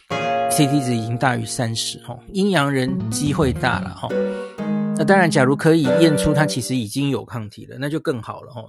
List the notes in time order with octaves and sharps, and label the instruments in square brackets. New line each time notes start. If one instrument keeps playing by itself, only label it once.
[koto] A#2 C#4 G#4 G#5
[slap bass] F#3
A2
B3
F#2
D#2
F3
F#2
[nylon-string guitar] G3 A#3 F#4 B4 C#5
D#3 G#3
F#3 D4 G4 A#4 B4 D5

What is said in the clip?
CT 值已经大于三十，哈，阴阳人机会大了，哈。那当然，假如可以验出他其实已经有抗体了，那就更好了，哈。